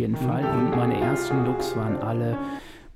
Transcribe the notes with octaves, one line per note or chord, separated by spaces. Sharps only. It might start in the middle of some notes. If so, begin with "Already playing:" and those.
D#3
C2 G4 A4
C2 F#4 G#4
C2 F4 G4
C2 F#4 G#4
C3 F4 G4
D3 C4 D4
D3
C#4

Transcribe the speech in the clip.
jeden Mhm. Fall. Und Mhm. meine ersten Looks waren alle